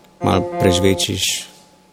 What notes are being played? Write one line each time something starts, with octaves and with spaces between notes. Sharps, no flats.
F3
F3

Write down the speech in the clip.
malo prežvečiš.